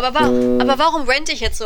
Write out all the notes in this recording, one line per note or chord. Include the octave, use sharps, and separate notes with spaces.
B2